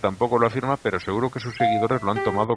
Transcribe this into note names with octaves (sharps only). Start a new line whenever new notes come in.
F5
E5
G4